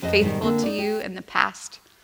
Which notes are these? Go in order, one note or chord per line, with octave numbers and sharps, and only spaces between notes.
F2 B4 C5 D#5
G#2 B2 D3 D#3 G3
D3 A#3 C4
D#4 D5
G4